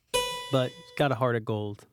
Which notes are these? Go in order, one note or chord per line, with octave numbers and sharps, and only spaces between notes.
B4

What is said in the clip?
But it's got a heart of gold.